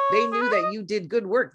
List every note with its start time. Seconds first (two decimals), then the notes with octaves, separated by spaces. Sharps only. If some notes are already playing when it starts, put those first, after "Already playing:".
Already playing: C#5
0.32 G#4
0.42 B4
0.52 D#5
0.62 D#5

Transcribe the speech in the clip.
They knew that you did good work.